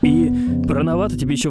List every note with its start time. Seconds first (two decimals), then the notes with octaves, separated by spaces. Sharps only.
0.03 F1 B3
0.47 F2 C#3
0.91 G#1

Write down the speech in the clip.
и рановато тебе еще